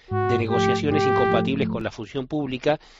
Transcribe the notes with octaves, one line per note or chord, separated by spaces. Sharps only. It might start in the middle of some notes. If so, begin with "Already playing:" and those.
G#2 F#4
A3 G4
F3
G#2 G4
F3 A3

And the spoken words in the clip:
de negociaciones incompatibles con la función pública,